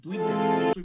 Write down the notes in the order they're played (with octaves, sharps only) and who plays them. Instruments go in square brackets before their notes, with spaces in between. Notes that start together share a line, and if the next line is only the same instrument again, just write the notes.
[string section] E3 G#3 C4 F4 A4